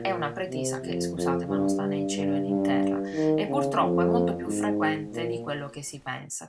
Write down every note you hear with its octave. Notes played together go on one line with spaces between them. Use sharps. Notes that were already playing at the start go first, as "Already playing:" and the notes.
Already playing: A#2
C3
F2
F2
G2
G2
G2
G2
D#3
C#3
F2
G#2
A#2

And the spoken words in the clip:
è una pretesa che, scusate, ma non sta né in cielo né in terra. E purtroppo è molto più frequente di quello che si pensa.